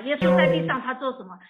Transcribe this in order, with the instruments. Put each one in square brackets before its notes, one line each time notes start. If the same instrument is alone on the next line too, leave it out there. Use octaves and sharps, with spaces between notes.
[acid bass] F#3 [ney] C5
[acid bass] E3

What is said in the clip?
耶稣在地上他做什么？